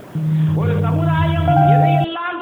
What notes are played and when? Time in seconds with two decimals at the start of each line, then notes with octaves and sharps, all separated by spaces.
0.15 D#3
0.32 D#3
0.48 G2
0.65 G2
0.81 D#3
0.98 D#3
1.15 F2
1.31 F2
1.48 D3 F5
1.57 G5
1.65 D3 F5